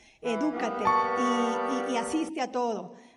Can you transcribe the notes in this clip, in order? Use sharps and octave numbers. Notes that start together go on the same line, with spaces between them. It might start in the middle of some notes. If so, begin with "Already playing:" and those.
E3
G3 A#3 B3
A5 C#6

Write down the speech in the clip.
Edúcate y, y asiste a todo